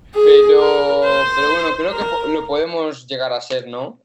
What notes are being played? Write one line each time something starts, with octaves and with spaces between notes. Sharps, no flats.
G#4
A#4
C5
A#4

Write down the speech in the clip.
Pero, pero bueno, creo que lo podemos llegar a ser, ¿no?